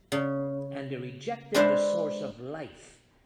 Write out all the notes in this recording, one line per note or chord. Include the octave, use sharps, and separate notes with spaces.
C#3
G#3 D4 A4 B4 C5 E5